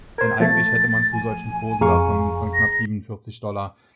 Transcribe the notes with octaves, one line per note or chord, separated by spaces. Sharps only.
A#4 C5 G#6
F3 A3 A6
G#5
F2 G#4 F5 A#5 C#6
A#6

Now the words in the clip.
denn eigentlich hätte man zu solchen Kursen da von, von knapp 47 Dollar